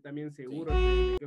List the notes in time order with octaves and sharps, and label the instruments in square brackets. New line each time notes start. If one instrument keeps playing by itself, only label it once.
[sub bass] A1 [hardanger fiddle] F#4